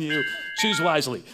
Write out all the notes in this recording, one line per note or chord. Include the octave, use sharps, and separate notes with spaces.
G6 G#6 C7 F7 F#7
A5 A#6 C#7 D7
F6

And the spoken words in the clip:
you, choose wisely.